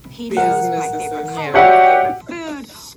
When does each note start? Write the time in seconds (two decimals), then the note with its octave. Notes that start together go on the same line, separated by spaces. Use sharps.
0.37 A#4 F#5
1.54 F#4 G4 C#5 D5 E5 F#5